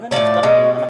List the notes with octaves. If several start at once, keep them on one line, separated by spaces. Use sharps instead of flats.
A2 F3 A#3 C#4 D5
B2 G#3 C#4